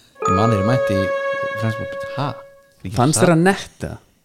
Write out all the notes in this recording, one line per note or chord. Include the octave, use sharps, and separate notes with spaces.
A4 C#5 D#6